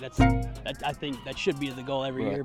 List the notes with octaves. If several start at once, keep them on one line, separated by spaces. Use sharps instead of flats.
G1 A#2 C4 A#4 F5 C#7